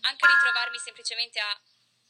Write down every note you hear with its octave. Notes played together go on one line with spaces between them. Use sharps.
C6 F6 G#6 A6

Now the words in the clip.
anche ritrovarmi semplicemente a